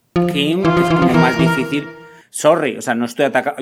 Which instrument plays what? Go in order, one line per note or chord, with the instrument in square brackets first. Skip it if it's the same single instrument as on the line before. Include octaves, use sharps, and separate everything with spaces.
[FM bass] F3
[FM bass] E3 [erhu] F4
[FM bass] F3
E3
F3
[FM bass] E3 [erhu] A#4
[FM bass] E3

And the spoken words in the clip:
Kim es como más difícil. Sorry, o sea, no estoy atacando.